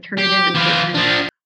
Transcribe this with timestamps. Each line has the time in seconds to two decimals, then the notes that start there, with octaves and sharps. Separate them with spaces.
0.18 G4
0.55 E3 F4
0.95 F3 D4